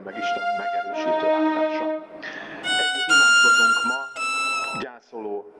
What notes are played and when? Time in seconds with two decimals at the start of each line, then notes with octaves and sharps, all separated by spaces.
0.14 F5
0.93 D#4
2.65 F#5
3.10 F6
4.18 E6